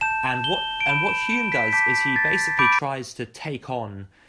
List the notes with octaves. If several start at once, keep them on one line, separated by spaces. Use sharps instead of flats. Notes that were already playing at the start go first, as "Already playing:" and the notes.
A5 G6 E7
G7
D7
B5 G6 E7
E7
D7
B6
A5 D6 G6 B6
A6
B5 D6 G6 D7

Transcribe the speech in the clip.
and what and what Hume does is he basically tries to take on